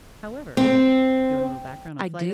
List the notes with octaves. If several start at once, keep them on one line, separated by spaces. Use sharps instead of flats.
C4